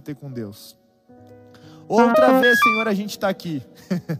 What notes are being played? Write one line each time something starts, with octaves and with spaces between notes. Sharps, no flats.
A#3
D#5
C4
G#6
D6